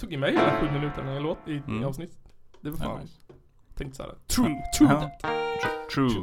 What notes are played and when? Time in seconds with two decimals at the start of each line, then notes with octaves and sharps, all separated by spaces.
0.36 G#2 F3 A3 C4 C#4 E4
4.40 F5
5.24 D#3 A#3 A#4 G5
5.63 D#4 B4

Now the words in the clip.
tog ju med hela sju minuterna i låt, i, i Mm. avsnitt. Det var fan, nice. tänkte såhär. True, true Ja. that. True, true,